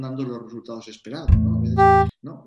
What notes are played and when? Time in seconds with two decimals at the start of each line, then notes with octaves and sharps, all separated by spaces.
1.28 E2 A2
1.78 G4